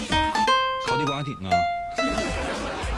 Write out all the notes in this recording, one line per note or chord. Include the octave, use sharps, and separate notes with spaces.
D#4
A5
C5
A#4
D#6
F5
E5
E5